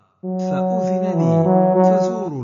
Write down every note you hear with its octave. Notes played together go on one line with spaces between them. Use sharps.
F#3
E3
F#3
F#3